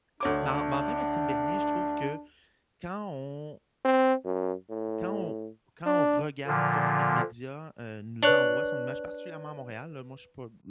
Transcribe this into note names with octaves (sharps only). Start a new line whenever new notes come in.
D2 D4 C#5 D6
C4
F#2
A2
D4
A#2 D3 F3
D4 B4 C#5 F#6 F#7